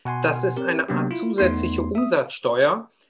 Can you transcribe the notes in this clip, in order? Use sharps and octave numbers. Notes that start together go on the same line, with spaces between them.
B2 F#5 G#5 C6
C4 G4 A#4
C3 F#3 A#3 B3 D4 G4
E4 F4
E2 A3 B3 D#4 C6
E5 D#6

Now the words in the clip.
das ist eine Art zusätzliche Umsatzsteuer,